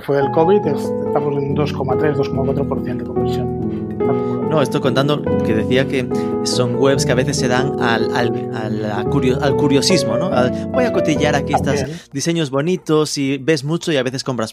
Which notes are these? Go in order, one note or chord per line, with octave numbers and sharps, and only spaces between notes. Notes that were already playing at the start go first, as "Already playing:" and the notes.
B2 G#3 B3 G#5
G#5
G#2 G#3 B3 A4
B4
A2 G#3 B3 A4
F#2 D3 F#3 A3
G#2 E3 G#3 B3 G#4
E2 B2 G#3 B3
A2 F#3 B3
E2 B2 A3 F#4
G#2 E3 A3
B2 F#3 B3 G#4
A2 E3 G#3 B3 A4
C#3 E3 G#3 B3
F#2 C#3 G#3 B3 B4
C#3 F#3 B3
A2 G#3 B3 G#4
G#4
B2 F#3 A3 B4
A4
E2 D3 G#3 B3
A2 G#3 B3 G#4
F#4
G#2 F#3 B3 G#4
G#4
B2 G#3 B3 F#4
B2 A3
F#4
E2 D3 F#3 G#4
G#4
B2 F#3 B3 A4
C#3 F#3 B3 C#5
D5
F#2 E3 A3 E5
A2 F#3 B3 E5
D5
E2 B2 G#3 B4
F#2 D3 G#3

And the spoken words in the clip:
fue el COVID, estamos en 2,3, 2,4% de conversión. Acumulada. No, esto contando que decía que son webs que a veces se dan al, al, al, al curiosismo, ¿no? Al, voy a cotillar aquí estos diseños bonitos y ves mucho y a veces compras